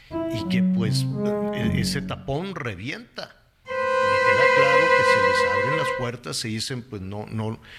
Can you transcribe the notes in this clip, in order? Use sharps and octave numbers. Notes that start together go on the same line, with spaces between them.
E4
F#3
C3
G#3
F#1
B4 C5